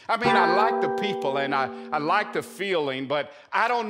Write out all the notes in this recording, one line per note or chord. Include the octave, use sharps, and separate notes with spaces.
A#3 G4 B4 A6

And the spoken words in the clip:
I mean, I like the people and I, I like the feeling, but I don't